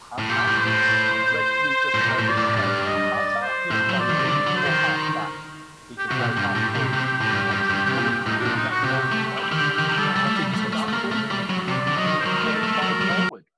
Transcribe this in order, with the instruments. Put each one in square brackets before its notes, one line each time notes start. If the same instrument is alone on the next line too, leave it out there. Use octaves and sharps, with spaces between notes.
[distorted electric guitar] A2
[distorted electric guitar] A#2 [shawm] G4
[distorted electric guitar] A2
[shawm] C5
[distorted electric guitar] A2
A2
[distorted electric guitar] A#2 [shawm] C5
[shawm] A#4
[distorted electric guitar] A2 [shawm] C5
[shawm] D5
[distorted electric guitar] A2
[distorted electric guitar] G2 [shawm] D5
[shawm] D#5
D5
C5
[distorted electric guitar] A2 [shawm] C5
[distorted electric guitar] F#3 [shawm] C5
[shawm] D5
[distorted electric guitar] D#3
C3
[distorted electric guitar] D3 [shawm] D5
[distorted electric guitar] F#3
[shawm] C5
[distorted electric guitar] D#3
[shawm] G4
[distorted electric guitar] C3 [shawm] F#4
[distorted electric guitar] A#2 [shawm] G4
[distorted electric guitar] G2
A2
C3
C3
A2
G2
G2
G2
C3
A#2
[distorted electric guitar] A2 [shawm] D#4
[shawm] D4
[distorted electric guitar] A#2
[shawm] D#4
F#4
[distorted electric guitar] C3 [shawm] G4
[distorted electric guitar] A3
D#3
D3
D#3
[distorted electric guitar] G3 [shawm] A4
[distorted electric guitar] G3
A3
G3
A3
A3
A3
A#3
A3
G3
F#3
[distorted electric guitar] C3 [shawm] D5
[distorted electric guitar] D3
[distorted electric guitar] F#3 [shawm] D#5
[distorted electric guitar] D#3
[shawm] C5
[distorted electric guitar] F#3 [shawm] A#4
[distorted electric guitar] A3
[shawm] A4
[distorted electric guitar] A3
[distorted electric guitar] F#3 [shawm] A#4
[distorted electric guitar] G3
F#3